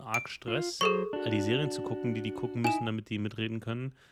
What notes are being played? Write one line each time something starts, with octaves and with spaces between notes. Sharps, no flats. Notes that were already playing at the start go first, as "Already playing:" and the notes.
D7
F4
F#3 G#4 A4 C5 C#6
D4 F#4
D#4 E4 G#5 E7